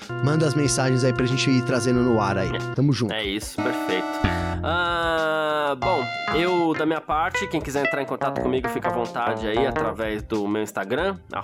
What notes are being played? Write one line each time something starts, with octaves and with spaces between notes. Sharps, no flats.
B2 F4
D4 D#4 E5 F#5
F2
A#2 F5
E3 G#3
C4 F4
B4
E5
C#3
B1
A#3
F3
A2
A#2
D#3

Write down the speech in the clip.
manda as mensagens aí pra gente ir trazendo no ar aí. Tamo junto. É isso, perfeito. Uh, bom, eu, da minha parte, quem quiser entrar em contato comigo, fica à vontade aí através do meu Instagram,